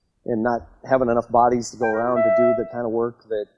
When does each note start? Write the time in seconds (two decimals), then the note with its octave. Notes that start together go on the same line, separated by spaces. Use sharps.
1.82 G5
1.93 A#4
2.04 F4
2.15 E5